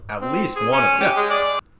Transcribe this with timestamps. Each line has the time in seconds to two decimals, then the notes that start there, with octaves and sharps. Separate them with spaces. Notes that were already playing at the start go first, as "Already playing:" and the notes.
0.22 C4
0.56 G#4
0.72 C#4
1.01 G4
1.16 G#3
1.30 D5